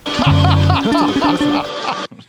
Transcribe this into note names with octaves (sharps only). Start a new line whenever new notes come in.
B3
F#2 D3 C#4
D4
C#4
D4
D4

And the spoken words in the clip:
Hörst du das? Hörst du das?